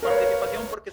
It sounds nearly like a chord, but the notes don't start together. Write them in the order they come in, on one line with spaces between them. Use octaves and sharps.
A#4 F5 B4 C#5